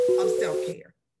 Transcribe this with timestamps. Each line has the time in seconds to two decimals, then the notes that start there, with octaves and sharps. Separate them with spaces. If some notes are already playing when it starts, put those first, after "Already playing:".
Already playing: B4
0.09 F#4
0.23 A4
0.38 C5
0.53 F#4